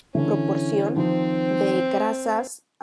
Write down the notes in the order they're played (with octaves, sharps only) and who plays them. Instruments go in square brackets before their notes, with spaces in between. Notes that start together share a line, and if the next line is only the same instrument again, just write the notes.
[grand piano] D3 E3 [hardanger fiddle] C#4
[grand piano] D#3 F3 [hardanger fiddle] C4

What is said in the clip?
proporción de grasas